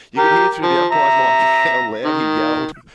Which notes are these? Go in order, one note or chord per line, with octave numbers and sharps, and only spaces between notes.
G4 A#4
F3
E5 A#5
D#3